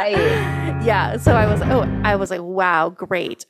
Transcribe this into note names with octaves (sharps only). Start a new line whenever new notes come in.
F2 C#3
G2 C3 F3 F#3
D#2 D3
G#1 D#3 G3 C4